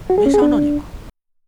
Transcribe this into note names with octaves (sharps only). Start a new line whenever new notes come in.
F#4
G#4
C#4
G#4
D4